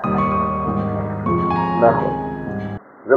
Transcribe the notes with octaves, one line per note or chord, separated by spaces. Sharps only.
D#2 D#3 G3 D#6
C#6
D#6
G#2 D#3 G3
F2 C3 F3 G#3 C#6
G#5
A#5
C#2 C3 D#3 G#3 G#5
G#2 G3